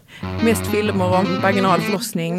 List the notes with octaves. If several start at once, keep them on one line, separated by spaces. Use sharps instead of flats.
F#2
D#4
F#2
G#3
G2
G#2
F3
C4
A2
B3
E3
A3